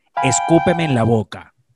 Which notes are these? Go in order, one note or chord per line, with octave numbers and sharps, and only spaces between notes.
F5 G5 G#5 B5